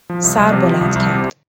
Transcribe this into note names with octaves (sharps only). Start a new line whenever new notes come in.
F3
C2
C2
C3
F3
C2
C2
C3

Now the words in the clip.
سر بلند کرد.